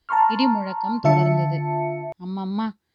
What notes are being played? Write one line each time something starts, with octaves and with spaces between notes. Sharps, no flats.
A5 A#5 C6 C#6 F6
D3 F4 E5 A5 C#7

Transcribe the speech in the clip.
இடி முழக்கம் தொடர்ந்தது. அம்மம்மா